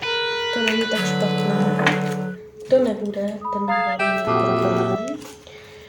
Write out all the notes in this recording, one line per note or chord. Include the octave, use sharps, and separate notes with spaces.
A#4 B4
D3 F#3
B5 D#6
F5 A5 A#5 D#6 G#6
G3 G4 E5 G6 E7
F2 A#2 F#4 G4 A5 D6 D#6